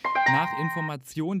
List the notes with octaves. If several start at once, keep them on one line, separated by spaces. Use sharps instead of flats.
C6
G5
A#5